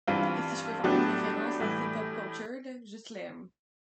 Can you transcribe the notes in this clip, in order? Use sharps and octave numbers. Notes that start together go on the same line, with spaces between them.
G2 E3 G3 C4 F4
A2 F#3 B3 D4 G4
A2 E3 G3